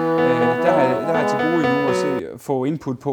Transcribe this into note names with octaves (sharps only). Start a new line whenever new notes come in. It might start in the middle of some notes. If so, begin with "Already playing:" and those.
Already playing: E3 B3
B3
B3
E3
F#3 E4
E4
G#3
A3 B3
G#3
B3
B3
F#3